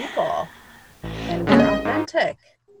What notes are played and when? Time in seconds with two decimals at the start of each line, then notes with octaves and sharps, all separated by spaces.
1.03 A1
1.47 D3 G#3 C#4
1.60 D#5
1.85 G#2 D#4